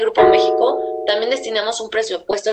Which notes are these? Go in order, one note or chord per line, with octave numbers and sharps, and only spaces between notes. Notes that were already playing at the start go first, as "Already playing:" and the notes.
F4 F#4 G#4 A4 D#5 F#5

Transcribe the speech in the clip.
Grupo México también destinamos un presupuesto